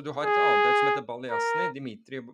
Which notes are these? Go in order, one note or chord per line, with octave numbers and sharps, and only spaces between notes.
G#4
A#4